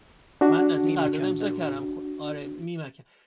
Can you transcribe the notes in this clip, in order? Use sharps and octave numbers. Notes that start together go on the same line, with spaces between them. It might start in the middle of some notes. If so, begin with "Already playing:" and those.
D4 F#4